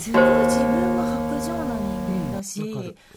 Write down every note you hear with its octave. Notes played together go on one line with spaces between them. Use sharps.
D#2 F#4 G4 C5